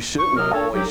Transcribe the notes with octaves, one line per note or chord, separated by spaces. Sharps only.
C#6
C3 F#3 A#4 D#5 F6
D4 A4 A#4 C#5
F#3 G4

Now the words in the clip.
shouldn't always